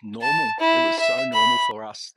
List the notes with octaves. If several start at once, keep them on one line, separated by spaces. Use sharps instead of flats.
A5
E4
E5
B5